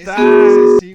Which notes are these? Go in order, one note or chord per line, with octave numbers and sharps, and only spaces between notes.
B3 F#4 G#4